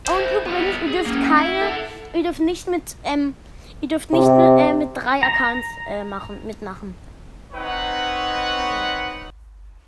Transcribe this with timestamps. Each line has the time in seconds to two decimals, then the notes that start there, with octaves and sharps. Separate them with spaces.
0.06 E4 C5
0.46 G3 B3
0.88 G#4
1.06 A#3 C#4
1.38 E4
1.61 A4 F#5
4.13 C3
5.23 A#5
7.52 C4 D#4 B4 C#5 F#5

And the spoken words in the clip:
Und übrigens, ihr dürft keine, ihr dürft nicht mit, ähm, ihr dürft nicht äh, mit drei Accounts äh, machen, mitmachen. Mhm.